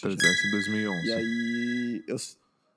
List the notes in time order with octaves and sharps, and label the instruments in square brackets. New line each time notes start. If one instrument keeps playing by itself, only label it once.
[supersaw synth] G#6 B6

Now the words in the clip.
já. 3DS em 2011. E aí eu,